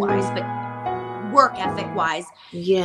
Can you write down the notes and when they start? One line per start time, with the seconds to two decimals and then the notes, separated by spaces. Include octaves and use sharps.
0.08 A#2 G#3 B3 G#4 G#5
0.86 F#4 F#5
1.54 F#5
1.64 G#2 E3 A#3 G#4 G#5